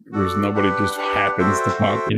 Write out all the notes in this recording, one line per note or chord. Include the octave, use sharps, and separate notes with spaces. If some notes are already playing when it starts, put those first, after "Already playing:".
F#4 A4 D5
D4 G4 B4 F#5
D4 G4 B4 F#5
F#4 A4 C5 E5 G5
F#4 A4 C5 E5 G5